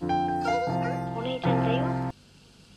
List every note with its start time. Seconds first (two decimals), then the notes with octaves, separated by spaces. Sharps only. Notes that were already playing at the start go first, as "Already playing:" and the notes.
Already playing: F2 D3 F3
0.09 G5
0.28 G5
0.47 F5
0.67 C2 C3 F3
1.43 C2 C3 F3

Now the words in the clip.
お姉ちゃんだよ。